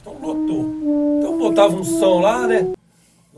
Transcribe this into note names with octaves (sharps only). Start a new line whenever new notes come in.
D#4
D4
E4
E4
F#4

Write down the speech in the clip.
Então lotou. Então botava um som lá, né?